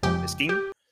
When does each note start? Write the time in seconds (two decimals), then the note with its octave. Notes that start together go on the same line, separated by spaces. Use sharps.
0.03 F2 C#3 F3 G#3 G4
0.49 G4